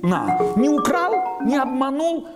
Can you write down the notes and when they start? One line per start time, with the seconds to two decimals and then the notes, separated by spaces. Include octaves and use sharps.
0.04 F#4
0.15 D4
0.28 F#5
0.40 G#4
0.60 G#4
0.78 D6
0.93 B4
1.13 F#5
1.26 A#5
1.40 C#4
1.53 G#5
1.66 A5